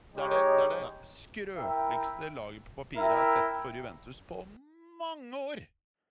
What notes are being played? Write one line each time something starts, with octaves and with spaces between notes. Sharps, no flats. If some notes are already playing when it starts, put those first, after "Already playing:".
G#3 D#4 G4 C#5
E4 A#4 E5 G5
E4 A#4 E5 G5